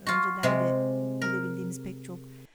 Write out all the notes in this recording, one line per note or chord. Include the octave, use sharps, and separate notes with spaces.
F4 F#4
C3 G#3
A#4